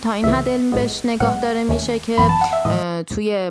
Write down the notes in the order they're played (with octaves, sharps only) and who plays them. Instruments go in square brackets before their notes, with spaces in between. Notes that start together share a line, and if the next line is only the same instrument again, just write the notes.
[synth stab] C#2 C#3 E3 E5
B1 A2 G#3 B3
B1 A2 G#3 B3 F#5
D#2 D#3 A3 C#4
G#1 F#2 E3 B3 B5
A5
F#5
E5
A2 E3 G#3 D#5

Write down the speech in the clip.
تا این حد علمی بهش نگاه داره میشه که توی